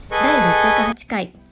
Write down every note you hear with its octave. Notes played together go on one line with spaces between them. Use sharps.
G#4 A4 B4 D#5 C#6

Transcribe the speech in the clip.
第608回